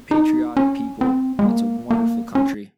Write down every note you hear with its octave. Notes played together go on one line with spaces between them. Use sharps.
D#4
C#4
C4
G#3
A#3
A#3
C#4